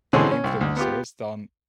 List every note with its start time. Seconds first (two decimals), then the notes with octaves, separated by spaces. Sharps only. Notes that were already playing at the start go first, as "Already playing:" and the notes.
0.13 B2 D3 E3 C4 C#4 G#4
0.31 C#4
0.44 C2
0.61 D2
0.77 B3 F4 G4